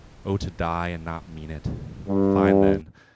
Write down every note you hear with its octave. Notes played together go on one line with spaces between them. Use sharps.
G2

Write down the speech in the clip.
Oh, to die and not mean it. Fine then.